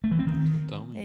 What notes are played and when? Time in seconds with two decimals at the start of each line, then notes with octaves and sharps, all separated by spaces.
0.04 A3
0.11 E3
0.19 C4
0.27 D#3